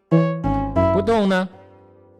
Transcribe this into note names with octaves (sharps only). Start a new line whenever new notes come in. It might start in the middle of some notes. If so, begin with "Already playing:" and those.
E3 C#5
G#1 C#4
F#2 E4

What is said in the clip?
不动呢？